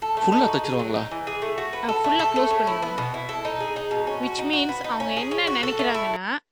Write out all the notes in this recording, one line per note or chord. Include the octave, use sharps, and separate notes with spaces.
A4
A3
D#4
F#4
G#4
F#3
D#4
E3
G#4
A3
F#4
B4
A4
A3
A4
A3
C#4
E4
B3
B2
E4
A4
D#4
G#4
D#4
B2
C#4
F#4
D#4
F#4
B3
D#4
C#4
G#4
C#4
F#4
A4
A3
E4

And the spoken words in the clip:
ஃபுல்லா தச்சிருவாங்களா? ஃபுல்லாக க்ளோஸ் பண்ணிடுவாங்க விச் மீன்ஸ் அவங்க என்ன நினைக்கிறாங்கன்னா